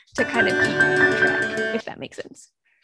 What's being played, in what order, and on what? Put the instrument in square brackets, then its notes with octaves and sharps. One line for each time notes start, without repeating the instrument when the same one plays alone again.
[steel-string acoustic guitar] D4 [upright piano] A6
[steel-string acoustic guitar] F#4 [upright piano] G6
[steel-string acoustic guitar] D4
[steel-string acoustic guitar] D3 [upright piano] A6
[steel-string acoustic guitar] F#4 [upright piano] G6
[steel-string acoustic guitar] D4 [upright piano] A6
[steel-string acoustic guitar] A3
[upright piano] G6
[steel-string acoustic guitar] A3
A3
A3